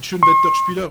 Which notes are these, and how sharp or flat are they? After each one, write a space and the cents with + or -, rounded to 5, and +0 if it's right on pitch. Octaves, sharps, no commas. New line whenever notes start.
C6 +45